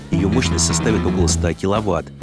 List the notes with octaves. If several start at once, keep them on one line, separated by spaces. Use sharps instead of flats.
E3
E2
E3
E2
F3
E2 E3
D#3
E3
E2 F3
F#3
E2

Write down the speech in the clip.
Ее мощность составит около 100 киловатт.